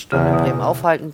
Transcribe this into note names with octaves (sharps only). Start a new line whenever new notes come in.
E2 C#3
B2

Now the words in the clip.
Stunden in Bremen aufhalten,